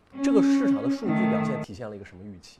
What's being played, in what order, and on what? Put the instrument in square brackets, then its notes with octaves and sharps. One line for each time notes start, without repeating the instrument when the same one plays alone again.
[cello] C#4
D#3 A3